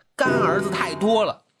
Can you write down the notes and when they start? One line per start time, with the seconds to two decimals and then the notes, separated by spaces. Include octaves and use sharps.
0.25 F#2 C3 D#3 F#3 B3